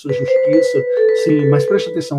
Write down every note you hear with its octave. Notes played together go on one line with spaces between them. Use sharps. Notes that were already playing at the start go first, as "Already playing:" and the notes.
B4
C5
B4
C5
B4
A4
B4
A4
B4
A4
B4